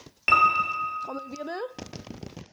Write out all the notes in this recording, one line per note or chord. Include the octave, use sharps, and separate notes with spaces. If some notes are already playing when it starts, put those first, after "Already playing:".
D#6 E7